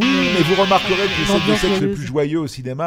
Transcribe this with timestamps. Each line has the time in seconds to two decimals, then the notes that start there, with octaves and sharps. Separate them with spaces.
0.02 B2
0.22 C3
0.45 C#3
0.65 C3
0.86 A#2
1.08 A#2
1.28 A2
1.50 G#2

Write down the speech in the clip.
Oui, euh, mais vous remarquerez que les scènes de sexe les plus joyeux au cinéma,